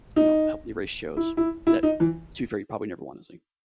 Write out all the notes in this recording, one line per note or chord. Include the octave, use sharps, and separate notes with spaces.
D#4
E4
E4
E4
D#4
E3